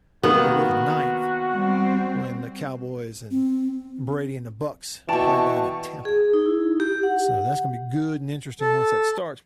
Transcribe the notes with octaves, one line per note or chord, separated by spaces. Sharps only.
C3 D#3 A#3 B3 F#4
G3 C4
C4
B2 E3 D5 G5 A5 C#6 E7
G#4
D#4
E4
G4
F#5
A4